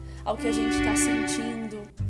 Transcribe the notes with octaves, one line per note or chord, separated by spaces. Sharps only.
D4 F#4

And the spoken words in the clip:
ao que a gente está sentindo.